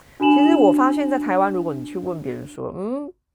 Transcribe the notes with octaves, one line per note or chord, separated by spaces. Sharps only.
D4 F#4 G#5 E7 F#7